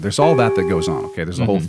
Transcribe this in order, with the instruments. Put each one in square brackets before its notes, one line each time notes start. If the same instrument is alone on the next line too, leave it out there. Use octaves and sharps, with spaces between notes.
[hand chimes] G4 G#5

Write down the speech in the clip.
There's all that that goes on. Okay, there's a whole Mhm.